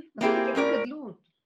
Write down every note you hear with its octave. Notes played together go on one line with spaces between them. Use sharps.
A#3 C4 E4 G4 G#4
A2 C#4 A#4 D5